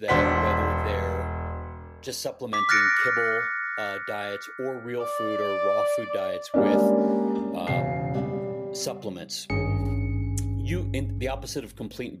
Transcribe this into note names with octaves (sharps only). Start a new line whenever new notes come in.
E1 D4 C5 F#5 B6
D6 B6
F6 F#6 A6 A#6 C#7 D7
D5
G3 G#3 A#3 C#4 D4
E1 C#3 C7
G3
G#1 G2 C#4 G#4 C#7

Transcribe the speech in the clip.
that whether they're just supplementing kibble uh, diets or real food or raw food diets with um, supplements. You in the opposite of complete and